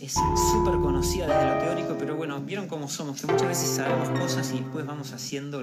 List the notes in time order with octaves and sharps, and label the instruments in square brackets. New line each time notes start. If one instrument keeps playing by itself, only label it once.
[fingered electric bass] F1 D#2 C#3 [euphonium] F4 [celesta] A5 B5
[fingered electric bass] C#3 [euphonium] E4 [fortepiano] D5 D#5 G5
[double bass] C3 [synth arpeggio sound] F4 G4 A4
[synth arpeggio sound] A#3 C4 E4
C#4 A#6